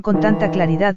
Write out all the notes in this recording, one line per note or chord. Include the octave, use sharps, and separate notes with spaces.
D#3 E3